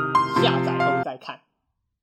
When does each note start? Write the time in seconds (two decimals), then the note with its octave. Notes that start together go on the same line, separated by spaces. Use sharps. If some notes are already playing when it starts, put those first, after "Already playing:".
Already playing: C3 D#3 D#6 F6
0.15 C6
0.36 C3 F3 C6
0.80 F5